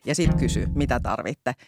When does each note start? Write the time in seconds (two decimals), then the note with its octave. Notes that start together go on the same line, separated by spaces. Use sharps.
0.24 E1 C2 D#3 F3